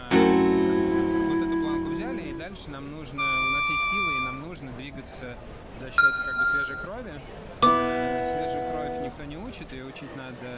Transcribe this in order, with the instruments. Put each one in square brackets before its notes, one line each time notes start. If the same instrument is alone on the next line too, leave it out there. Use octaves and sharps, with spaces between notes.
[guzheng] F#2 [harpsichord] F#3 A3 C4 [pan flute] E4
[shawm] D6
[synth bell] F6
[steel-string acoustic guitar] B3 E4 [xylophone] D6